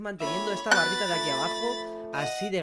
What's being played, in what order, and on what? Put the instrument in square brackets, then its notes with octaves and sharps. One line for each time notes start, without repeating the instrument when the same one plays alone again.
[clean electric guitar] A#2 D3 E5 [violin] C#5 B5
[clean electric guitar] F#3 B3 [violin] B5 A6 [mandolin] F#6
[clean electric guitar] F3 A3
[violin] D#5 F#5